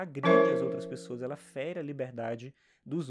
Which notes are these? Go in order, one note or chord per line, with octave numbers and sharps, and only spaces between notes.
F3 C#4 E4 A#4 C5 E5